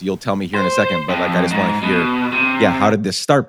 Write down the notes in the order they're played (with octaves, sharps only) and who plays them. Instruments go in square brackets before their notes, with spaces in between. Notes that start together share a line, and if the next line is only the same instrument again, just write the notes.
[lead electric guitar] C5
F2
G#2
B2
C3